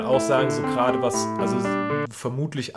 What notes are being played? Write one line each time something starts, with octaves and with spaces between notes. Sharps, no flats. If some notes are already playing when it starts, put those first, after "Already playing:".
Already playing: A3
E4
D3
C4
G4
A2
G3
D4
D3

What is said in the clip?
auch sagen. So gerade was, also vermutlich